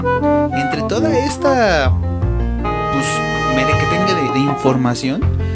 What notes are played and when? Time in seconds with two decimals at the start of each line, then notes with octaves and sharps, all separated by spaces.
0.04 B4
0.21 D4
0.52 F#5
0.74 A3
0.92 A2
1.14 A5
1.40 F4
2.65 D#3 G#4 D#5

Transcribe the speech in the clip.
Entre toda esta, pues, mere que tenga de, información